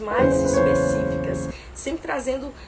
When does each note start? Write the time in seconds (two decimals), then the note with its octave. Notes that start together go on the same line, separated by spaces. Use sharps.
0.11 B4
0.19 F#1 E2 C#3 E3 C5
0.32 C5
0.45 B4
0.53 C#5
0.57 C#3 E3 C5